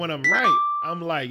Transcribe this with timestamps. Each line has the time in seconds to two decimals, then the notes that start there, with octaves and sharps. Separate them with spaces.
0.24 B6
0.34 G6
0.44 D6